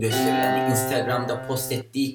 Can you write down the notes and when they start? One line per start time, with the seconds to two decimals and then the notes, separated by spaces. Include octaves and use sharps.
0.10 C3 F#5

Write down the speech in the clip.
gösteriyor. Yani Instagram'da post ettiği